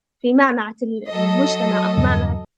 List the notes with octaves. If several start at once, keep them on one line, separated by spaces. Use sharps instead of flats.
F#3 A4 D#5
E2 G2 C#3